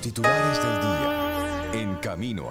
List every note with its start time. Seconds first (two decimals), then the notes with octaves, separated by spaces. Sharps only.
0.24 D4 G#4 D#5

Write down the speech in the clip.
titulares del día en Camino